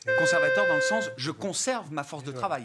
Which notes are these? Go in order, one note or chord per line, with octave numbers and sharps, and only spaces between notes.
C5